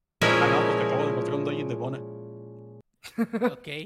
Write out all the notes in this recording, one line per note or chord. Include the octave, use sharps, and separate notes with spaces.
A#2 F3 G#3 C#4 E4 A#4